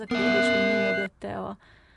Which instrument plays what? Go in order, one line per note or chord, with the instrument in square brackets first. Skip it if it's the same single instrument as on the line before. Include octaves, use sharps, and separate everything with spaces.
[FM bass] B3 [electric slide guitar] A#4 E5 [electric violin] F#6 C7